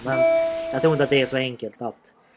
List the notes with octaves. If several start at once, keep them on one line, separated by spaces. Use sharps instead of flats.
E4